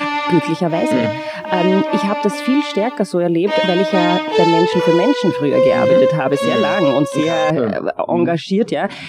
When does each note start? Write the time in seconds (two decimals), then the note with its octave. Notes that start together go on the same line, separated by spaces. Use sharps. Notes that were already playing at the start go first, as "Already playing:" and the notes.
Already playing: D4
0.66 D#4
1.48 D#4
1.88 D4
2.29 D4
3.50 D#4
3.91 D#4
4.31 A4
4.72 B4
5.52 C5
6.33 C#5
7.14 C5